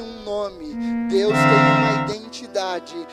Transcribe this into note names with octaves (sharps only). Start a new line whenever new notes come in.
A#3
D3 E3 C4 E5 F5 A#5